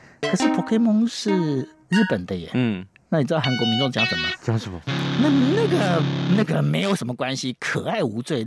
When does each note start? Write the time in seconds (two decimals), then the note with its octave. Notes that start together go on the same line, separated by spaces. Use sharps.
0.23 D3 E5 C6
0.40 C4 D#4
1.28 D#4
1.93 A#5 F#6 G#6
3.44 F#5
3.99 F#4
4.88 C#3 F3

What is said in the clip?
可是 Pokemon 是日本的耶。嗯，那你知道韩国民众讲什么？讲什么？那那个那个没有什么关系，可爱无罪。